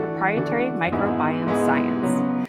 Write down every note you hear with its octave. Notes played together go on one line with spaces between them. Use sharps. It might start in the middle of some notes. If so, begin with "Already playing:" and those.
Already playing: E3 A3 D4 F#4 A4
E3 A3 D4 F#4 A4
G#2 G#3 B3 E4 G#4
G#2 G#3 B3 E4 G#4
C#3 F#3 B3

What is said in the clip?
proprietary microbiome science.